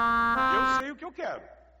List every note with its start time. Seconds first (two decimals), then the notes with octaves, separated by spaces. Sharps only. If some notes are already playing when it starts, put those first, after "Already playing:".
Already playing: A#3
0.36 C4